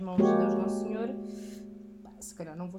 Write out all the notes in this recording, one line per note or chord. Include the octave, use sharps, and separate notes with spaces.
G#3 A#3 F#4 G4 C#5